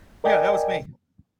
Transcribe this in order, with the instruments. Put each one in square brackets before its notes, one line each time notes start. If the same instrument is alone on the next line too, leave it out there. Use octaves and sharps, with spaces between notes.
[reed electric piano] A#4 D5 D#5 G5 G#5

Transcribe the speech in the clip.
Yeah, that was me.